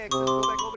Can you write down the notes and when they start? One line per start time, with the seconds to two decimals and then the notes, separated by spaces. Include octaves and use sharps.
0.11 C3 C#6 D#6
0.27 C6 D6
0.43 C6 D6
0.59 B5 C#6